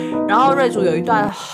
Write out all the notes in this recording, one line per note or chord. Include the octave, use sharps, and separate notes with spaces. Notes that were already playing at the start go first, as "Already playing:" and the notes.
Already playing: B3 D#4 B4 D#5
B3 D#4 B4 D#5
F3 B3 F4
F3 B3 F4
D3 F3 C4